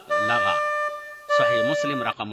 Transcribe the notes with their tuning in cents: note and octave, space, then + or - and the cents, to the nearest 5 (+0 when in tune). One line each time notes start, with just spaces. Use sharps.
D5 +25
D5 -5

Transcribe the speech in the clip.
لغى صحيح مسلم رقم